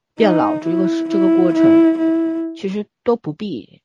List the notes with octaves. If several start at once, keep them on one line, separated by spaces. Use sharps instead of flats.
D#4
E4
E4
E4
E4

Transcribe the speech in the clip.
变老这个是这个过程，其实都不必。